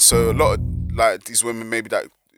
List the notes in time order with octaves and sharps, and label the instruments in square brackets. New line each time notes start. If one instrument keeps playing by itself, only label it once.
[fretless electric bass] E1 A#1 B2 F3